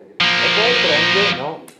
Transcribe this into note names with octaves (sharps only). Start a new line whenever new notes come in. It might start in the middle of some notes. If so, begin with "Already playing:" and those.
F3 A#3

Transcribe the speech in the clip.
e poi prende no,